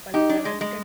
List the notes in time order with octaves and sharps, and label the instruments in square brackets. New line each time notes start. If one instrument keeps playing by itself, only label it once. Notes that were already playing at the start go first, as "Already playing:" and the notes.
[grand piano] D#4 [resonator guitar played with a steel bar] G4
[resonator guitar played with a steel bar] D4
G#3
G#3